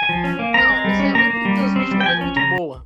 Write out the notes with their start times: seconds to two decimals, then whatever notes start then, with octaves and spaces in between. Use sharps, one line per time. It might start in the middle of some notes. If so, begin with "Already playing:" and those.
Already playing: G#5
0.09 F3
0.24 C#4
0.39 A#3
0.54 C4 A#5
0.70 G#3
0.84 G3
0.99 C#4
1.15 A#3 A#5
1.30 A#3
1.45 G3
1.61 C#4
1.76 C4
1.91 G3
2.00 G5
2.06 F3 G#5
2.21 C#4
2.36 C#3 A#5